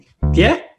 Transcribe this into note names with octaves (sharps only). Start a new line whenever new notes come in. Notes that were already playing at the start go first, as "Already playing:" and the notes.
D2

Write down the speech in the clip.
yeah,